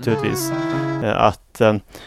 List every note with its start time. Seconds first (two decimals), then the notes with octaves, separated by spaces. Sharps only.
0.08 C#3 A4
0.19 G#4
0.29 F#4
0.40 E4
0.51 D#3
0.72 C#3